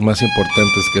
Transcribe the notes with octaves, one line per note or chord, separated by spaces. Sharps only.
G#5
D6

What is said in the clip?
más importantes que